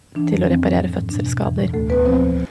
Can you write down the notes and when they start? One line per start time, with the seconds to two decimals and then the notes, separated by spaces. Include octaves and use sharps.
0.15 E3 D4
0.31 F2
0.47 F3 C4
0.63 A2
0.79 F3
0.95 G#2
1.10 B2 D4
1.26 E2
1.42 E3
1.59 A2
1.73 D2 A3 A4
1.90 D2 B3 B4
2.05 F3 C4 C5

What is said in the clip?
til å reparere fødselsskader.